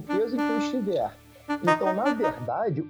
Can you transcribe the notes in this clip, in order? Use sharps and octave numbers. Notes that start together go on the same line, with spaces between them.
D4
D4
D4
D#4
D#4
D4
D#4